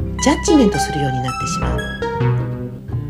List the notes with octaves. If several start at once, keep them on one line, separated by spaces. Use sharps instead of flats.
B5
G#4
G5
E6
B1
G#6
A#4
B2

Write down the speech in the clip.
ジャッジメントするようになってしまう。